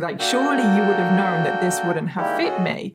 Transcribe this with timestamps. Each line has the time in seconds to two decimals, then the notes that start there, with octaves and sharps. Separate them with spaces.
0.19 A#3 D4 F#4 A4 A#4 G5
2.17 D#3 G3 G#3 A#3 E4 G4
2.44 C#4 F#4 G#4 A4 D#5